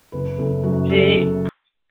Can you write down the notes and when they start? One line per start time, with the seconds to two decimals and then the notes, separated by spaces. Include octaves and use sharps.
0.12 F#1 B4
0.38 F#1 A4
0.63 F#2 F#4
0.89 C#3 A4
1.15 F#1